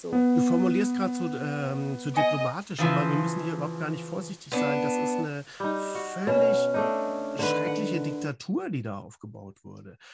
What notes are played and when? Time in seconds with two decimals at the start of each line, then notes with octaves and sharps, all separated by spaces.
0.13 B3
2.17 D#5 G#5
2.78 C#3 E3 F3
4.52 B3 D4
5.60 G3 D#4
5.95 F#4
6.27 B2 C#4
6.74 A3 D4 D#4
7.39 D3 D#3 B4
7.67 F#5